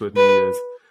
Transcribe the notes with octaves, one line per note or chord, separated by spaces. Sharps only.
B4